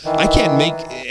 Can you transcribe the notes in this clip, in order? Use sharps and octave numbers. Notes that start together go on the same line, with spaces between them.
D#3 E3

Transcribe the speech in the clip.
I can't make